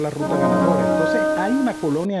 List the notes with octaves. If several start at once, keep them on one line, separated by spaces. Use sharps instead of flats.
F#2 C#3 F3 G#3 D#4
D#4
C#4
D#4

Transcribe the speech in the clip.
la ruta ganadora. Entonces hay una colonia